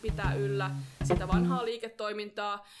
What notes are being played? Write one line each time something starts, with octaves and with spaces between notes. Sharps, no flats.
D#3
C#3
C#3
F3
D#3
F3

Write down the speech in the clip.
pitää yllä sitä vanhaa liiketoimintaa,